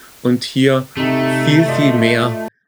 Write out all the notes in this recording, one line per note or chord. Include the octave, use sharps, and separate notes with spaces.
C3 A3 D#4
F4 D5 D#5